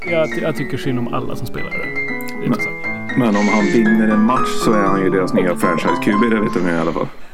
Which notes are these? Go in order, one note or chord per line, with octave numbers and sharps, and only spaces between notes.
C#7
A#2 C7
A3 A#6
F#3 B6
A#2
C#3
G3
E3 B6
C7
C#3 B6
C7
B3 B6
G#3
E3 C7
A2 C7
B3 A#6
G#3 A#6
C#7
C7
F3 A6
A#2 G#6
B3 D6
D6
G#3 D#6
F3 D6
C#6
D3 D6
C3
A3
E3 C6
C3 B5
B2 C6
A3